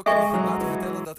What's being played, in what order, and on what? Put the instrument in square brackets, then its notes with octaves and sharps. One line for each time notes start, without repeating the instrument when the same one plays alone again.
[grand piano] G#3 [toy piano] A4 E5 G#5 C#6
[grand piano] F#3
E3